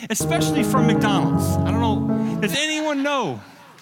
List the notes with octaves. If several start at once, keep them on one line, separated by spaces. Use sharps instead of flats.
D#3
D#3
G#3
D#3
C#3
E3
F#2
C#3
C#3
A3
A3
E3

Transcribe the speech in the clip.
Especially from McDonald's. I don't know, does anyone know